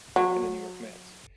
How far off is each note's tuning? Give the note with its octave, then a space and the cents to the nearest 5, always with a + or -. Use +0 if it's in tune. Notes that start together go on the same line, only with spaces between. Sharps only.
F#3 -25